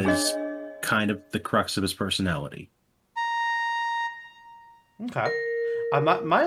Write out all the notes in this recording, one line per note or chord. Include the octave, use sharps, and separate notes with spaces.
D4 G#4 C#5 D#5
A#5
A#4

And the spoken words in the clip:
is kind of the crux of his personality. Okay. Uh, my, my